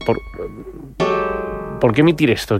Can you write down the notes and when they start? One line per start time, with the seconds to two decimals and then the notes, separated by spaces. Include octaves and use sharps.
0.01 C#6
1.00 F#3 G#3 G4 A4